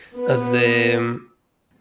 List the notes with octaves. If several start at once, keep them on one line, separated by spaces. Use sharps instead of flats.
B3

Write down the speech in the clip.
אז... Uh,